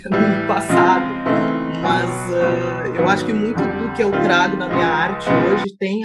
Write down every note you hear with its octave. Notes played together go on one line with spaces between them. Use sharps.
A2 E3 G3
C#3 F3 G#3 C4 F4
C#3 E3 A3 C4 D#4
C#2 B2 F#3
C#2 B2 F#3
G#2 D#3 F#3 B3
F2 D3 G3
D#3 G3 C4 F4
C#2 C#3 F3 G#3
C#2 C#3 F3 G#3 B3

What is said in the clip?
no passado, mas uh, eu acho que muito do que eu trago na minha arte hoje tem